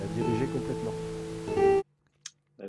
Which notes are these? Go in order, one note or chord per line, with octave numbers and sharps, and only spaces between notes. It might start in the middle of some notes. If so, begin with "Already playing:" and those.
Already playing: A2 E3
A4
A4
G4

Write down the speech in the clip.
diriger complètement. Eh